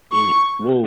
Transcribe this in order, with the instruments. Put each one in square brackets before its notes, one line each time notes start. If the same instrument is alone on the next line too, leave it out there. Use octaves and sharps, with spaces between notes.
[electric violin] C#6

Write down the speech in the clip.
Mm.